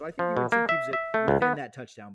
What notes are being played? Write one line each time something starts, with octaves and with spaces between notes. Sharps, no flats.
F3
B2
A#3
E5
E5
A3
C#2
B3